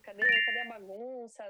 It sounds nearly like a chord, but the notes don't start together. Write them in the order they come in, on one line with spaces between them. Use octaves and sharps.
A6 A#6 D7 F7 C7